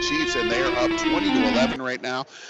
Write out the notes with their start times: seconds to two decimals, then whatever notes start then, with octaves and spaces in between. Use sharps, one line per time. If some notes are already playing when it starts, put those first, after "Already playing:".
Already playing: F4
0.52 F#4
0.66 E4
0.91 E4
1.04 D#4
1.15 D4
1.29 C4
1.40 B3
1.54 A#3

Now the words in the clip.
Chiefs, and they are up 20 to 11 right now.